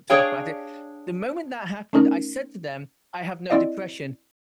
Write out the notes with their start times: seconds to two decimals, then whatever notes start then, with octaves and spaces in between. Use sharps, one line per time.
0.10 D4 G#4 C#5 F5 G5
1.93 A3 C#4 D#4 A#4
3.50 C4 E4 D5 D#5 F5